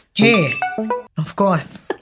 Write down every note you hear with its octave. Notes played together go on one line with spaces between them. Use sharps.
C#3
D6
E7
F#5
A3
B4